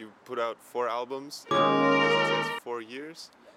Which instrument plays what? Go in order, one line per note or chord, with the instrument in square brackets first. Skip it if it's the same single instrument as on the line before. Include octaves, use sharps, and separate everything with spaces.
[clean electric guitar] D#2 G#3 [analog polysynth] C#4 F4 G#4 [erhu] A#4 [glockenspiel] D6